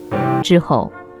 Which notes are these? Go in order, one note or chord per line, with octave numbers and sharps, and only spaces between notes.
C3 E3 G3 C4 G4